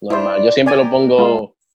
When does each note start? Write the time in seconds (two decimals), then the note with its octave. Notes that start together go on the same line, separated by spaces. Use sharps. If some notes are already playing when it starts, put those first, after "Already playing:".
0.10 D4 E4 F4 C5
0.66 A#3 G4 A#4 D5 G#5
1.18 G#3 F4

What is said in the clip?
Normal. Yo siempre lo pongo,